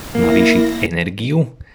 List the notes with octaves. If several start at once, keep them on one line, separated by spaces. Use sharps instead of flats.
A#3 E4 A#6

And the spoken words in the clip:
navýšiť energiu